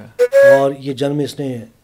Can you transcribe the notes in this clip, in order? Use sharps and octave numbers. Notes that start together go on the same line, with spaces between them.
B4
C#5